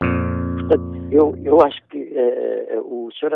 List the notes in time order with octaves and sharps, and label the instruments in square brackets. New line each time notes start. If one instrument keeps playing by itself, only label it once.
[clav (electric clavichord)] F2 A#2